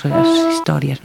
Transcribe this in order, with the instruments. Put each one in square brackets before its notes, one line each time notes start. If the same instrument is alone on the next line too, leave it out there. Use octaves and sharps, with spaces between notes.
[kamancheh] E4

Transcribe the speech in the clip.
súas historias,